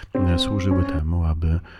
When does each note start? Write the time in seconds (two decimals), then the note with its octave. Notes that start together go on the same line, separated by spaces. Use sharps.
0.15 C4
0.71 C#4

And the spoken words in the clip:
e, służyły temu, aby